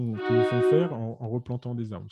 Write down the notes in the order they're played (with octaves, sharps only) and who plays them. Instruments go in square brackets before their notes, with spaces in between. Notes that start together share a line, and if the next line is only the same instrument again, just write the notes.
[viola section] D#4 F#4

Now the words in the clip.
qui nous font faire en, replantant des arbres.